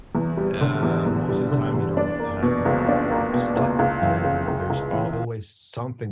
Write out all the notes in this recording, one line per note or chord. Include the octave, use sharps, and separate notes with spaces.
E2
G3
D3
E2
E2
G3
D3
E2
D4
A#3
B2
C#2
D4
A#3
B2
C#2
C#2
E3
C#3
C#2
C#2
E3